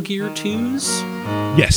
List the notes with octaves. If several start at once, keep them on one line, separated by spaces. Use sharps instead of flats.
D#3
G2
F#3 A#3 A#4
G#2